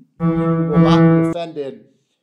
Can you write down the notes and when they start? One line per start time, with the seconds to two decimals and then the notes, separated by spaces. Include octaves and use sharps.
0.21 E3
0.74 E3